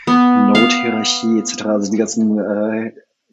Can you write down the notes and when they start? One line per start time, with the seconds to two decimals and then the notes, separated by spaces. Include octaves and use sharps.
0.07 B3
0.55 F5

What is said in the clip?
Node-Hierarchie etc., also die ganzen äh,